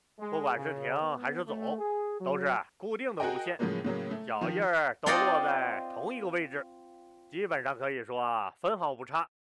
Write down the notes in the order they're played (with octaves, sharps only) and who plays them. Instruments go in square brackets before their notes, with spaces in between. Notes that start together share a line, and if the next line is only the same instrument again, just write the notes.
[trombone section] G#3
C#3
B3
A3
G#4
F#3
[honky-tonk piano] F#4 G#4 A#4 D#5 G5
A2 C#3 F3 F#3 G#3 A#3
A2 C#3 F#3 A#3
A3
D#3 F3
[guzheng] C4 F4 D5 D#5 F#5 G5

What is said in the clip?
不管是停还是走，都是固定的路线，脚印儿都落在同一个位置，基本上可以说分毫不差。